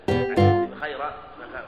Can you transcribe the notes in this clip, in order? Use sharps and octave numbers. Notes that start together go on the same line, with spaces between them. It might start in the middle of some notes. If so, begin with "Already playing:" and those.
E2 B2 G4
G2 D3 F4